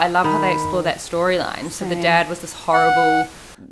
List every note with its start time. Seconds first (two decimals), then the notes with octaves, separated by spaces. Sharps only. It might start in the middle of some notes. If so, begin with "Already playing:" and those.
0.24 D#3 B5
2.73 F#5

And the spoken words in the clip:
I love how they explore that storyline. So the dad was this horrible,